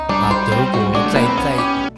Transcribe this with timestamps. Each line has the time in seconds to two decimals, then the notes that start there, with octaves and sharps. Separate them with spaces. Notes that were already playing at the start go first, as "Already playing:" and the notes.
Already playing: D#4
0.09 G3 D4
0.31 C5
0.52 C4
0.74 F#4
0.94 G#3 D4
1.06 A3
1.16 A#3 B4
1.26 C4
1.37 B3 C#4
1.58 G4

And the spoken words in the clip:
啊德国在在